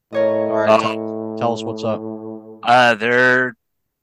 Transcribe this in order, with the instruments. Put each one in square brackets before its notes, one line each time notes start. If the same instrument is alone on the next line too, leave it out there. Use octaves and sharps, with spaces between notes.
[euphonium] A2 [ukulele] A#4 C#5 D#5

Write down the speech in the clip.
All right. Uh, tell, tell us what's up. Uh, they're